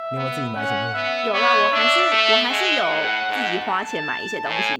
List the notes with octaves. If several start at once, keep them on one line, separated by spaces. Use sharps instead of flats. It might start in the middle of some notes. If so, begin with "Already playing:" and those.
Already playing: E5
B3
C#4 F#5
B3 E5
B3 C#5
D4 E5
A3
G#3 F#5
A2
G#2
A5
A2 G#5